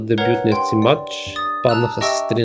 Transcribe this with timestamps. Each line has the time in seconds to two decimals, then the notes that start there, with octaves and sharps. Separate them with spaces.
0.18 A#4 B4 C#5 F#5 A#5
0.52 G5 C6
0.82 D5
1.36 D#6 A6
1.69 A5 A#5 E6 F#6
2.01 G4 D#5 E5 G5 C#6 E6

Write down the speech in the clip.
дебютният си матч. Паднаха с 3